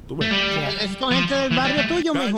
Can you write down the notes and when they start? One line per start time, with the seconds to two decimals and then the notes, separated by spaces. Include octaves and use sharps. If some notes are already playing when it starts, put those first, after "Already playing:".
0.21 A3
0.31 G3
1.11 F3
1.51 E3
1.65 G3
1.78 A3